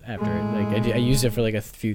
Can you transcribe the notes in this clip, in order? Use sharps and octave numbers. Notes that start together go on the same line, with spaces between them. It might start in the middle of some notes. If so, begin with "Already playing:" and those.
A2 G#3